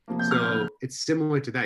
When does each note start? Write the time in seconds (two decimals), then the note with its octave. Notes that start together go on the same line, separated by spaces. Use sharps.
0.08 C3 F3 A#3
0.19 G6
0.31 F6
0.43 D3 F3 G6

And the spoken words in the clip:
So it's similar to that.